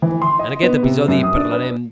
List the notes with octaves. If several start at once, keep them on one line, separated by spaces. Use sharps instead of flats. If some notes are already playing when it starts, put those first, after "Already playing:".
E3
C6
D#5
B3
C3
F#2
D#6
D4
B4